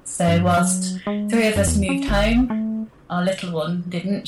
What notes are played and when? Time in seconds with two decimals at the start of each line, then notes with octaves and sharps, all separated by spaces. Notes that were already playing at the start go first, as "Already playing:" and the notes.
0.28 G2
0.57 F#3
1.07 G#3
1.56 F#2
1.67 E2
1.89 C#4
2.08 G1
2.50 A3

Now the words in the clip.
So whilst three of us moved home, our little one didn't.